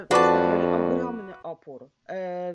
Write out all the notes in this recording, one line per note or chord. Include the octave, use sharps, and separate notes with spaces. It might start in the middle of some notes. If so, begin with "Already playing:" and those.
F2 D4 F#4 B4 A5 D6